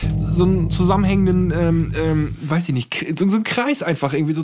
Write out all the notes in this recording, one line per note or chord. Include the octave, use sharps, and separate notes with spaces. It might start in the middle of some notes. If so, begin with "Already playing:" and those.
A1 G2 D#3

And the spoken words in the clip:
so einen zusammenhängenden, ähm, ähm, weiß ich nicht, so, so einen Kreis einfach irgendwie so